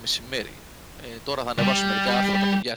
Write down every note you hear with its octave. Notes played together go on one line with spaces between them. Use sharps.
G3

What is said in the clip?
μεσημέρι. Ε, τώρα θα ανεβάσω μερικά άρθρα τα παιδιά